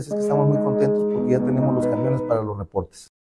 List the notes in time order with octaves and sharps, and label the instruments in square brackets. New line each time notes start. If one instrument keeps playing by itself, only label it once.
[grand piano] G#3
D#4
G#3
G#3
D#4
B2
B2
D#4
B4
B4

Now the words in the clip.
Así es que estamos muy contentos porque ya tenemos los camiones para los reportes.